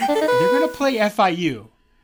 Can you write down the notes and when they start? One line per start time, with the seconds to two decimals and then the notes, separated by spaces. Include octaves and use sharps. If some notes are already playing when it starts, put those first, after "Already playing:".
0.02 G5
0.08 D4
0.15 A4
0.21 D#4
0.28 B4